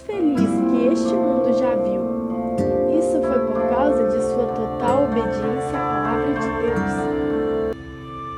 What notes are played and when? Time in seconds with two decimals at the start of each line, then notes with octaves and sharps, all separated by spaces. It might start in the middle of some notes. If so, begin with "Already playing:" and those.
0.12 A#2
0.35 E4
0.43 A#2
0.58 C4
0.74 A3
1.05 F3 D4
1.36 A#2
1.67 A#2
1.99 A3
2.30 F3
2.61 A#2
2.93 A#2
3.23 A3 E4
3.47 E4
3.55 F3 D4
3.86 A3
4.18 D3
4.48 D3
4.80 A3
5.12 A3
5.42 D3
5.74 D3 E4
6.04 A3 C5
6.36 A3 C5
6.68 D3 A#4
6.98 D3
7.30 A3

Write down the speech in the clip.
feliz que este mundo já viu. Isso foi por causa de sua total obediência à palavra de Deus.